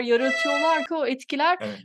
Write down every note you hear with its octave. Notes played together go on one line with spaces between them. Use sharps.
E5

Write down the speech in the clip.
yaratıyorlar ki o etkiler evet.